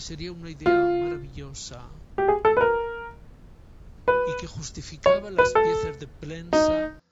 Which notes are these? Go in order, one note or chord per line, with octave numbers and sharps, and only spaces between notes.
F4
G4
G#4
A4
B4
A#4
B4
C#5
B4
A4
D#4